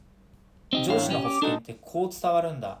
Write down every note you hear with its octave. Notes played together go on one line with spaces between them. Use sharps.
C4 D#4 G4
E2 A2 D4 F5
C#4 G4
D6
G#3 D4 D#4 F#4 A4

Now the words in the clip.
上司の発言ってこう伝わるんだ。